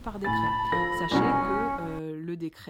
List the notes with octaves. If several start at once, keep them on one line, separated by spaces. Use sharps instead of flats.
A2 G#5 B5 A6
A5
F3 A4 A#6
C2 B2 F#3 C#4
G#5